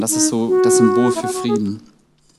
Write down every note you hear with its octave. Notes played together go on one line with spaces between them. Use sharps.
D#4
F#4
E4
F#4
F#4
G#4